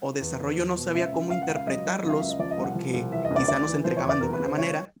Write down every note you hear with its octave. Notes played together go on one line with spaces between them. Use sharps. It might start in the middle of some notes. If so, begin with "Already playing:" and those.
E2
E2
E2
B2
C#2 E5
C#2
C#2 F5
F#5
C#2
F5
F#3 D#5
F#3
C#2
F5
C#2 E5
D#5
F3 D5
D#5
C2
F#5
F3
C2
E3 E5
D#5
D2
D5
D2 D5
E3
F3 C5
C#5
E2
D5
E2 A#4
B4
C#3 C5
C#2 C#5